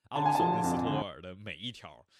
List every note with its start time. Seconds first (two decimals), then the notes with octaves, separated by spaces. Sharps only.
0.16 D3 A5
0.26 G#5
0.35 F3 A5
0.64 F2
0.86 D3